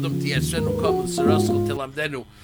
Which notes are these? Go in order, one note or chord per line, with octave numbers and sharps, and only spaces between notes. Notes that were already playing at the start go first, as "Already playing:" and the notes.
Already playing: C#3
F3
D#2
G#2 A#4
B4
A#4
F3 G#4
F#4
F3
F4
G#2 F#4
F4
G#2 F4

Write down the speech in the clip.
l'saraschel telamdenu.